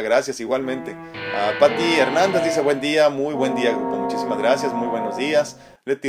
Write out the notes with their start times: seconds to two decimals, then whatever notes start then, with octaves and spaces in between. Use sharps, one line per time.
0.60 E3
1.15 A2 G3 B4
1.68 D#3 A#3 C4 F4 A4
2.01 C4 A5 A#5
2.34 E5
3.32 C3 F#3 A#3